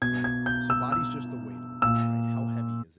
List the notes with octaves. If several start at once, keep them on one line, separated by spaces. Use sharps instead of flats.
B2 G#6
G#6
G6
E6
E6
A#2 E6